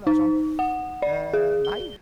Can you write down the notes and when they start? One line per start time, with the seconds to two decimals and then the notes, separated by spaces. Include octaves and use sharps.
0.07 D#4
0.59 F#5
1.02 D5
1.33 G#4
1.65 G7